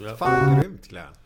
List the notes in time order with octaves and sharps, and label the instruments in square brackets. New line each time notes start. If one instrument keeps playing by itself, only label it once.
[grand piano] C3 [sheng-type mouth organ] F#4
[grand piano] C#3